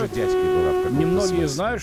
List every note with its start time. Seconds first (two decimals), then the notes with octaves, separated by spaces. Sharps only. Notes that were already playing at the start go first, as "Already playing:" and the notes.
0.14 F#4
0.96 F#4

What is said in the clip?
Тоже дядькой была в каком-то Немногие смысле. знают,